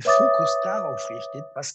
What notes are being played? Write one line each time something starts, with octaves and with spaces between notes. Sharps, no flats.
B4 C#5 E5 D6 D#6 A6